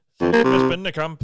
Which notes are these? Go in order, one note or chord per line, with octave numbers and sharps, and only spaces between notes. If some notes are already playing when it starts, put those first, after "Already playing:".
F2
A#3
C3